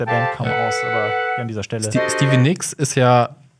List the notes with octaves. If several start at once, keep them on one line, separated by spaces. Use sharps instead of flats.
G4 A4 C5 F5 G5 A5
A4 B4 F#5
D4 F#4 G4 A4 C5 D#5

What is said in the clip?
der Band kaum Ja. aus. Aber hier an dieser Stelle. Sti- Stevie Nicks ist ja